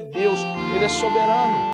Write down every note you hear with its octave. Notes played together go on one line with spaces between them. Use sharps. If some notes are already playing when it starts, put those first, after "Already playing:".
F3 G4
F3
D#2 F4
D3
A3 D4
F3
G3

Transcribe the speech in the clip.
Deus, Ele é soberano.